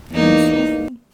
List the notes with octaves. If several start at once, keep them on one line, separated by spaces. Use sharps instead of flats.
E2 A#3 D#4